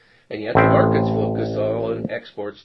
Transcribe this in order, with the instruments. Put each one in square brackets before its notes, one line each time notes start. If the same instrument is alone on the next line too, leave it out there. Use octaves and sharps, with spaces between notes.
[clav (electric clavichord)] A1 A2 C4 E5 G5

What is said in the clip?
and yet the market's focus all on exports